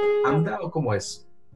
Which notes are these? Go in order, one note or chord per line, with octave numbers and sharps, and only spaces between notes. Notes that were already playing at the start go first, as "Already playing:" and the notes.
Already playing: G#4